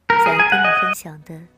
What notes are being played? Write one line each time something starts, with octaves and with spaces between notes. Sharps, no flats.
A#4
G#4
G#5
F#5
D#5
D#5